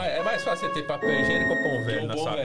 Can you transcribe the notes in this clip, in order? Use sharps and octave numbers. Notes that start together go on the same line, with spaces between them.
C#5
A3 C4 C#4 A#6